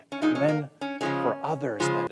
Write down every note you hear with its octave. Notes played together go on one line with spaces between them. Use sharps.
C#4
A#2 F3 G#3 D#4
C#4
A#3
C#4
C#3 F3 G#3 C#4
C#3 F3 G#3